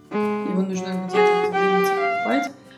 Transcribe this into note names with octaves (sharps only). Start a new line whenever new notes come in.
G#3
F#3
F#4 G#4
G4 G5
F5